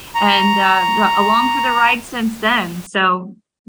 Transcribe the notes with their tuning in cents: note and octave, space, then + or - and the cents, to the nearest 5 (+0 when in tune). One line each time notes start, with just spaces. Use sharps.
A#5 +0 C#6 +0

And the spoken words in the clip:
and uh, along for the ride since then. So